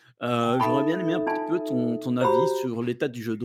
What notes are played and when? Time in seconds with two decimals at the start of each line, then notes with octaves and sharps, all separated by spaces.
0.41 G5 A5
0.60 D#4 A4 E5 A5 B5
1.27 D4 F4 A5
2.21 F#4 G4 C5 A#5 B5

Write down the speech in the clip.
Euh, J'aurais bien aimé un petit peu ton, ton avis sur l'état du jeu de